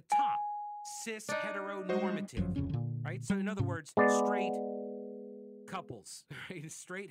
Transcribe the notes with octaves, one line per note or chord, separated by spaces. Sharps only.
G#5
D4 D#4
G3 G#3 F#4 C5 D#5
G1 F#2 F3 F#3
D1 F2 C#3 C#4
A#2 D3
G3
G#2 C3 C#4
G#3 B3 D5